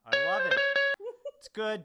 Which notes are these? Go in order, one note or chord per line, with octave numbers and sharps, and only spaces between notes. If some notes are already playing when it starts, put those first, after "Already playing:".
C#5
C5
C5
C#5
C#5